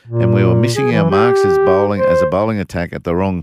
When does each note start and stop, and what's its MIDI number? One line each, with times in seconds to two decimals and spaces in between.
0.07 0.70 46
0.76 0.89 68
0.92 1.10 52
1.11 1.85 67
1.98 2.26 72